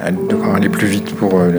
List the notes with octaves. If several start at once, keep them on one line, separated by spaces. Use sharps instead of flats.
G3
A3
F3